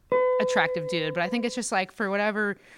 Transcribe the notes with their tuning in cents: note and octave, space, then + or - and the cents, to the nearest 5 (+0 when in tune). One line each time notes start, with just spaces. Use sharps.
B4 +40